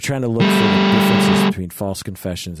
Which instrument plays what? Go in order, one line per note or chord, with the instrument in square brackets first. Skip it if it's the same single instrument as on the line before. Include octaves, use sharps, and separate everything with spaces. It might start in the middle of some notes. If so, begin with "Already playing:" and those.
[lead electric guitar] G3 A3